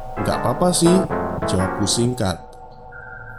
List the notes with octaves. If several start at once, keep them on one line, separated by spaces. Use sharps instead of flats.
C#4 E4 F4 G#4 C5 E5
D3 G#3 A4 A#4 A5
A2 E3 F3 A3 B3 C#4
F2 F#3 G#3 A3 C4
E3 G#3 A3
F3 A#3 C#4 F#4 G4